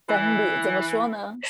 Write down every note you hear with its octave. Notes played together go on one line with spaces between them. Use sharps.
E3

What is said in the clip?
攻略怎么说呢？